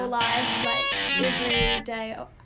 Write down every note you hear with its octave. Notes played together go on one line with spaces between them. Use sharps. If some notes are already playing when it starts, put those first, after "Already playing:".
A2 A#3
C#5
G2
C#4
F2
D4 G4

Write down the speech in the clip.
whole life. Like Mm. every day